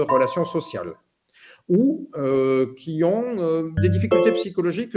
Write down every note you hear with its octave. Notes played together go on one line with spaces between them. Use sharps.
E5 B5 C6
G2
F4 A4 C5 C#5 C#6 E6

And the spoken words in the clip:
relations sociales, ou euh, qui ont euh, des difficultés psychologiques